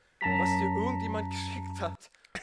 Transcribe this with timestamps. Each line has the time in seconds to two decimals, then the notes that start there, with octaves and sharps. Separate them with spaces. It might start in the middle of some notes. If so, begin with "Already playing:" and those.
0.21 F#2 A5 A#5 B6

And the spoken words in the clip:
was dir irgendjemand geschickt hat.